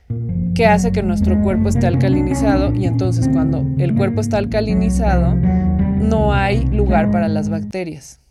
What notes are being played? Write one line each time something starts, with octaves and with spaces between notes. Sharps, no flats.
A#2
F#1 F3
F#1
F#1 F#3
F#1
F#1 G#3
E2 A3
G#3
F#1
A3
F#1
C3 A#3
C3 C#4
C2 D4
C2 C#4
A#1 D4
A#2
A#2 C#4
A#2
D2 C4
D2
C#3
C#3
A3
G#2 A#3
G#2
A1
A1
C2 F#3
C2
C2 F3
C3
D#2 F#3
D#2
F1 G3
D#2
C2
B2
C2
C2
A#1 G#3
G#2
G#2
G#2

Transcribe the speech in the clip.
que hace que nuestro cuerpo esté alcalinizado y entonces cuando el cuerpo está alcalinizado no hay lugar para las bacterias.